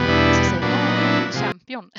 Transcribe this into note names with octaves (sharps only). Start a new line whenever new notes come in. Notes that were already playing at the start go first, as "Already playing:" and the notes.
Already playing: E2 B2 G3 B3
D4 E4
A#2 F#3 B3 D4
D4
D#4
D4 E4
C3 F3 G#3